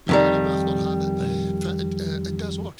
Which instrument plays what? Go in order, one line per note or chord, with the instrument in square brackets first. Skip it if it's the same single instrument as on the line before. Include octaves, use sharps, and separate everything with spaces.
[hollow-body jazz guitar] F2 D#3 G3